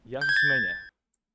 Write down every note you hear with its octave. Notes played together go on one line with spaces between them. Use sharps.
G6
G#6
A6